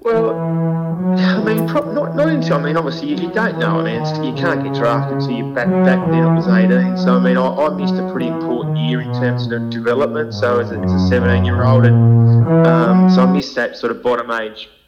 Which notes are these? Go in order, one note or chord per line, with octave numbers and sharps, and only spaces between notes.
E3
F#3
E3
E3
F#3
E3
D#3
C#3
F#3
E3
F#3
F#3
E3
D#3
B2
A#2
A#2
G#2
F#2
F#2
A#2
E3
F#3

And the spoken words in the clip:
Well, I mean, pro- not not until I mean, obviously, you, you don't know. I mean, you can't get drafted till you back back then. It was eighteen, so I mean, I, I missed a pretty important year in terms of development. So as a, as a seventeen year old, and um, so I missed that sort of bottom age